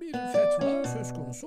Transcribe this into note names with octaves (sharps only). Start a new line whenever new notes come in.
B3
D5
C#4
B2